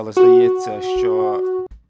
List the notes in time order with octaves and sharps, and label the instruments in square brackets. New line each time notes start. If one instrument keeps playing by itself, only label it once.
[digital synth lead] F#4